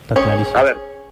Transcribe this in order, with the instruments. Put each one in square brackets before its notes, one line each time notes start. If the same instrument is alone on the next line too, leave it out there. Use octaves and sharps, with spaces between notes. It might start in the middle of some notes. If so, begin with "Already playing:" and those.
[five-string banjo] C#4 G#4 C#5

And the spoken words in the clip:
Está clarísimo. A ver,